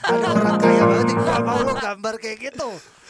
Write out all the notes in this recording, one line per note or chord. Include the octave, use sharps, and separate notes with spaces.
F3 A#3
A#2
G#3
F3
F3 A#3
A#2
A#2
A#2
A#2
A#2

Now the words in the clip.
ada orang kaya banget, "Ih, gua mau lu gambar kayak gitu.